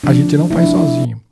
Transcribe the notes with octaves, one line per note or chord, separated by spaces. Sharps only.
C3 F3 A3 D4
C3 F3 A3 E4
D4
E4